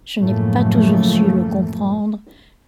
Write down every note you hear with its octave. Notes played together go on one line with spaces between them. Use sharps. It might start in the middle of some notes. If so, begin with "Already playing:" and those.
F#2 A2 C#3 F3 A3 A#3